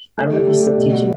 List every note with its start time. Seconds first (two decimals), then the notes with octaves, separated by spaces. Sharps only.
0.18 A3
0.33 D4 G4
0.47 A3
0.63 D4 G4
0.77 B2
0.92 G3 B3 F#4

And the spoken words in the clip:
I don't know if he's still teaching.